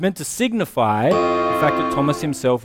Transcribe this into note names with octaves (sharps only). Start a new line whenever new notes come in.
F2 C4 E4 F4 D#5 C#6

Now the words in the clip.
meant to signify the fact that Thomas himself